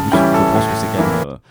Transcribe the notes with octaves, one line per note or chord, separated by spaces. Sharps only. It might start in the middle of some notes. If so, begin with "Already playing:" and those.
Already playing: C#3 A5
E3 G3 C#4 E4 G5
A4
A2
E3 A#3 E4